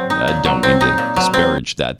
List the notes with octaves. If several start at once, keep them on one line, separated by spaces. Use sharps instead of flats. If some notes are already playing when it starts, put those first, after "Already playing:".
Already playing: F#3 C4
D#4
A#2
F#3
C4
D#4
A#2
F#3
C4